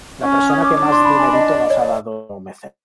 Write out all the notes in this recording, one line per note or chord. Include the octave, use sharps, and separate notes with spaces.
C#4 C#6
D#6
D6
D4 D6
C6
B5
G#5
D#5
D5
C#5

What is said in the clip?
la persona que más dinerito nos ha dado mecenas.